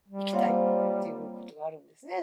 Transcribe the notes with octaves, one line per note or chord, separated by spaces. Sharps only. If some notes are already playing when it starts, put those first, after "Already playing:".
G3
A#3 C4 F4 C#5 F5 F#5